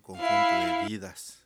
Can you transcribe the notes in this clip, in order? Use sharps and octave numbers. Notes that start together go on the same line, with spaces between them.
E4 F5